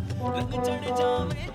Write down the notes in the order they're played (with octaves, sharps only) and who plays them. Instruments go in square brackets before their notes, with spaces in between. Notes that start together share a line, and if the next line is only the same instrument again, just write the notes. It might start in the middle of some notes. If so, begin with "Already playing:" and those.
Already playing: [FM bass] F#2
[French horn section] B3
B3
B3
[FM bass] F2